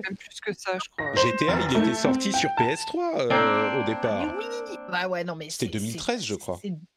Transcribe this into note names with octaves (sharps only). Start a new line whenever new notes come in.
A#6
C5
F1
A3
C4
G5
A5
A#3 C4 D4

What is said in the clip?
Même plus que ça, je crois. GTA, il était sorti sur PS3 euh, au départ. Ah, oui bah ouais, non, mais C'était 2013, je crois.